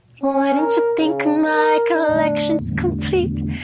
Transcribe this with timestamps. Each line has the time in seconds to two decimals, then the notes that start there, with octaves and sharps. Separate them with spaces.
0.23 C#4
0.60 A#4
0.98 C#3
1.47 A#4
1.95 D4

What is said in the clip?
Wouldn't you think my collection's complete?